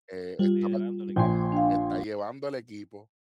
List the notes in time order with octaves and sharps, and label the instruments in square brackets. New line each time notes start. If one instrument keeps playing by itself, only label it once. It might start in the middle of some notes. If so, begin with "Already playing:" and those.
[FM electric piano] G3 [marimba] F4
[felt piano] A#1 [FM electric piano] G5 G#5 C6
[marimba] D4 F5